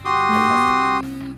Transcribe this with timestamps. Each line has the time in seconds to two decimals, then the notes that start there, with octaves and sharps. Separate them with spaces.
0.05 F#4 G4 C6 D#6